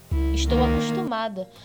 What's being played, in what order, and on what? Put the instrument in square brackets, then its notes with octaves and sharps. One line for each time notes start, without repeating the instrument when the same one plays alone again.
[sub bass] C#2 [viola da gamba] E4
[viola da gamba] D#3 A#3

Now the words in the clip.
Estou acostumada